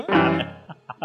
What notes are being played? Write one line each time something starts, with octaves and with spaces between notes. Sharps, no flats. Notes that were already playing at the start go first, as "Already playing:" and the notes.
F#2 E3 G3